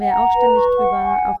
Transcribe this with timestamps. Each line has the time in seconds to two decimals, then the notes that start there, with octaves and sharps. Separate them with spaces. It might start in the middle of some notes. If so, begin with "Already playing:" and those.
Already playing: F#5
0.11 A#5
0.34 B4
0.56 C#6
0.78 F#5
1.01 G#5